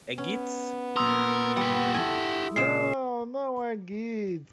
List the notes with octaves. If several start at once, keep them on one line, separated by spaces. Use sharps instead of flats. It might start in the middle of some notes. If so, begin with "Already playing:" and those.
B3 C#4
A#4 C6 D#6 E6
G3 G4 F#5
E4 A4 G#5
A#2 C#3 G#3 C7 E7